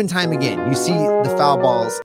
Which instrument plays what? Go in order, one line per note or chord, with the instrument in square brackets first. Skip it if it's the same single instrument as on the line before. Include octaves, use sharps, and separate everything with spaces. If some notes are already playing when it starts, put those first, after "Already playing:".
[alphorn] B2 [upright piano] G#4
[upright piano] F4
D4
[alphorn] B2 [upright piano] F4
[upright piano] F#4
[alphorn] G#3 [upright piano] G#4
[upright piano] G#4
[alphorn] F#3 [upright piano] A#4
[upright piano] A#4
D5
B4
A#4